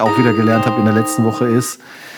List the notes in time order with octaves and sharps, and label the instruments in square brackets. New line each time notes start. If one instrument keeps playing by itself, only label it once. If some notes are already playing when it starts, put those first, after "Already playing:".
[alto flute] D#4 [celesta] E4 G#4 [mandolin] A#5 [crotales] D#6 A#6
[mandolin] C5 [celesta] G5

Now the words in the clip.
auch wieder gelernt habe in der letzten Woche ist,